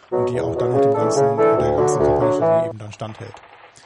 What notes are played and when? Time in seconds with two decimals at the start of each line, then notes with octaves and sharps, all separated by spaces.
0.11 B2 F#3
0.33 E2
0.54 B2 F#3
0.74 C#3
0.94 E3 A3 D4 A4
1.15 C#3
1.37 E3 A3 D4 A4
1.58 D2
1.78 D3 F#3
1.99 D2
2.20 D3 F#3
2.41 E3